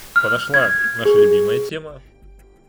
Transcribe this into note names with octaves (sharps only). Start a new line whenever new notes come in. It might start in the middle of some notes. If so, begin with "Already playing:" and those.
F6
G#6
G#4